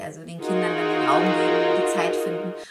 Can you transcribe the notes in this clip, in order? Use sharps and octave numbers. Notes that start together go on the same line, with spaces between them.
D#4 F4 F#4 G#4 A#4